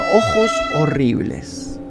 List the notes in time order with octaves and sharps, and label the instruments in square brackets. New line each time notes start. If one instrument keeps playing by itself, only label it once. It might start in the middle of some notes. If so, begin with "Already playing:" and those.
Already playing: [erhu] E5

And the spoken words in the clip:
ojos horribles.